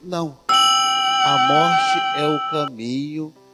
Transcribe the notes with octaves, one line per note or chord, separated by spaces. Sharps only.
G5 E6 F#7